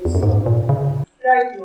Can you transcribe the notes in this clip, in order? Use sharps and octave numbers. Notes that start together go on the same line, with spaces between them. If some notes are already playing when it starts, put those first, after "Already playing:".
E2
F#2
G#2
A#2
C#3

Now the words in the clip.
ei sota voiteta. Täytyy